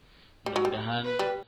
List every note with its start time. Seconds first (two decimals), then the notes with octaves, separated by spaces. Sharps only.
0.46 G3
0.56 F#3
0.65 G3
1.05 B4
1.19 G3